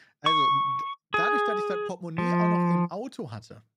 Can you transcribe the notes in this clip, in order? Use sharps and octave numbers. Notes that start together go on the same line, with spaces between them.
C#6
G#4
F3